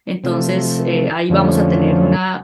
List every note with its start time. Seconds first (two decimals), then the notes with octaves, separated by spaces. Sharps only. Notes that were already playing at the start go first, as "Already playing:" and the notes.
0.24 C3 F3 A3
1.29 F2 D3 F3 A3 C#4